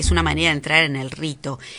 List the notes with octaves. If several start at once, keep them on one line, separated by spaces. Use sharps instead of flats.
D#2 C4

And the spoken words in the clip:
es una manera de entrar en el rito.